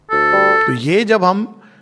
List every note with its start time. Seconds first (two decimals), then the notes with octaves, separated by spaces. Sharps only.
0.10 D2 A4
0.33 G3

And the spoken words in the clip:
तो ये जब हम